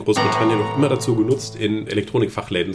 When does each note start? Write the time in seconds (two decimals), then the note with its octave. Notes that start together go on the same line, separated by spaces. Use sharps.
0.16 A2 E3 F#5 A#5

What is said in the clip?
Großbritannien auch immer dazu genutzt, in Elektronikfachläden